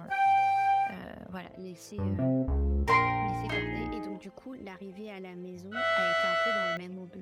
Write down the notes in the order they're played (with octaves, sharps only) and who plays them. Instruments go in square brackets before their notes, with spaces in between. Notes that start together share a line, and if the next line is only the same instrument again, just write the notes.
[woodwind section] G5
[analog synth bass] G2
C3
C#2
[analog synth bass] A#1 [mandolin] A#4 G5 C6
[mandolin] D#4 G#4
[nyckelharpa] E5 F#5